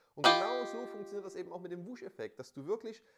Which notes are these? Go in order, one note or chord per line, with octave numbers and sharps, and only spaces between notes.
F4 G4 D#5 B5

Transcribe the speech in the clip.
Und genau so funktioniert das eben auch mit dem Wusch-Effekt, dass du wirklich,